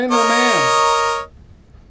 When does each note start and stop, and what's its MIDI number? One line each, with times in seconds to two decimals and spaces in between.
0.12 1.20 70
0.12 1.20 73
0.12 1.20 75